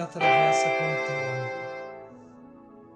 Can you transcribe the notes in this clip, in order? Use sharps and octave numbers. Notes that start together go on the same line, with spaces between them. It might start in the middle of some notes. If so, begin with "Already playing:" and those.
E4 G4 C5